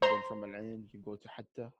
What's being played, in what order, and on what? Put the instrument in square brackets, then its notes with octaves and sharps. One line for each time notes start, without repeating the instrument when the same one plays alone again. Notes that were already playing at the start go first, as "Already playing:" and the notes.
[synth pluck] C5 A#5 C6